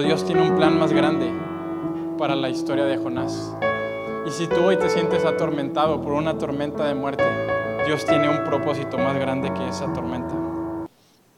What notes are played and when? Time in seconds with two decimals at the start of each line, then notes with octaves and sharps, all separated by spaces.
0.04 F#2 F#4
0.34 F#4
0.49 F#2
0.64 E4
0.93 F#1 E4
1.38 E3
1.83 E3
2.28 E3
2.72 A2
3.17 A1
3.61 A3 C#5
4.06 A3
4.51 F#3 B4
4.81 A4
4.96 F#2
5.11 B4
5.40 E3
5.85 E1
6.29 A3
6.75 A3
7.19 A1 C#5
7.49 C#5
7.64 A3
7.79 C#5
8.08 A2 E5
8.53 A1
8.97 F#1 C#5
9.42 F#1
9.86 E2
10.31 E3